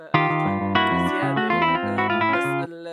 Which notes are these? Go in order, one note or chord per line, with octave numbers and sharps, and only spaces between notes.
D#3 F4 G4
D#3
G2
G2
A#3 E4 F#4
F2
D4
C#3
A3 F#4
E2 F4
E4
C4
F4
G#2
E4 F#4
A2 F4
E4
C#4 F4
C#3